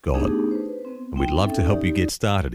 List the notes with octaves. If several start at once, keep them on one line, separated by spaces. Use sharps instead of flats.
A3 B3 D4 D#4 G4 G#4
B4 C5
B3 C4
C4 D#4 G5
C#4 A4 E5
D#4 G4 D5